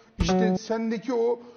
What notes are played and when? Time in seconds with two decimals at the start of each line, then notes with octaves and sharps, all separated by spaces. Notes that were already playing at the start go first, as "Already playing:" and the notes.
0.20 E3
0.28 F#3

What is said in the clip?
işte sendeki o